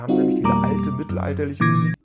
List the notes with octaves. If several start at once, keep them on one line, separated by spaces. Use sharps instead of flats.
G3 C4 D#4 F4 F#4
F2 B2 G3 A#3 A#5 D6
F#2
A#2 D3 E3 D6 G#6 A#6